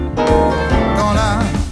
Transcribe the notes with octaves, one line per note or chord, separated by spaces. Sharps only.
B3 D#4 G#4 A#4
F#4 C5
F2 A2 E3 G3 A3 A5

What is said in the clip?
dans la